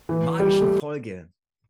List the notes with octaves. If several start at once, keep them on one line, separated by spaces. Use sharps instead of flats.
E3
G3
A3